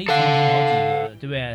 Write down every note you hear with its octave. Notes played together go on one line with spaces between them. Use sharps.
A4 F5 F#5